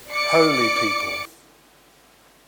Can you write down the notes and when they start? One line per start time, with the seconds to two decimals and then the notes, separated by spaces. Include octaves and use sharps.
0.11 D5 D6 C#7 D7